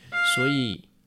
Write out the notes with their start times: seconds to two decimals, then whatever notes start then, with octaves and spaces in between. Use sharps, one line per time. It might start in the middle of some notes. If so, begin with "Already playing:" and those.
0.14 F5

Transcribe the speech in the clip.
所以